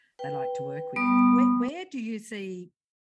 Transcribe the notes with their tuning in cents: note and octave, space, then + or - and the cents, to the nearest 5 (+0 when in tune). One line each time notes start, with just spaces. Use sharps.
B4 +0 G5 +0
G3 +0 B3 +0 D#6 -20